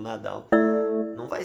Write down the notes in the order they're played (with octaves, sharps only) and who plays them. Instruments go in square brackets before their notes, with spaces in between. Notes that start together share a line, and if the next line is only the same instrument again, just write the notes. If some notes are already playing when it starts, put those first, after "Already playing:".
[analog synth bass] A3 [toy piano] E4 D5 E6